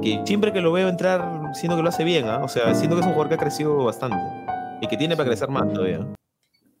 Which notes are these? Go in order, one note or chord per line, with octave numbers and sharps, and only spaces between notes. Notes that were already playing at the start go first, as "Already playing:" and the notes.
Already playing: G#2 E3 A3 C#4
F5
E5
E5
G5
G5
G5
G5
F#5
E5
F5
A#2 G3 A#3 D4 E5
F#5
G5
G5
F#5
D#5
G#2 D#3 G3 D#5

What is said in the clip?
que siempre que lo veo entrar, siento que lo hace bien, ¿ah? o sea, siento que es un jugador que ha crecido bastante y que tiene para Sí. crecer más todavía.